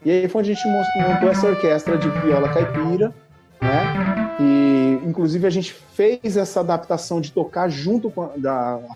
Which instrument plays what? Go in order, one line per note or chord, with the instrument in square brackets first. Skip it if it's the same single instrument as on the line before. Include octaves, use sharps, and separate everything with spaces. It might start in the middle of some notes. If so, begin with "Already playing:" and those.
[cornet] F#5
[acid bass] E3
G3
A3
G3
[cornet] D5
[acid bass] F#3 [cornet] D5
[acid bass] F#3
E3
E3
D3
C3
D3
[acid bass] B2 [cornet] G4
[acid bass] C3
D3
G3
F#3
[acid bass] G3 [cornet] E4
[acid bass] A3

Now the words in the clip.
E aí foi onde a gente montou essa orquestra de viola caipira, né? E inclusive a gente fez essa adaptação de tocar junto com a, da,